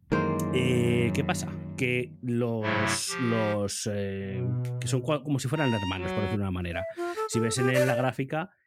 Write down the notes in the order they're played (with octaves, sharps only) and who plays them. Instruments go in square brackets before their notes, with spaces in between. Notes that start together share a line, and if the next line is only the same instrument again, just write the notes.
[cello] F#2 [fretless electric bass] D#3 E3 G#3 [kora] A#3 C5
[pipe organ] G2 C3 F#3 A3 E4
F3 G4
[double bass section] B2
[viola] A#5
F#3
[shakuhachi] E5
F4
A4
A4
G4
D5
D5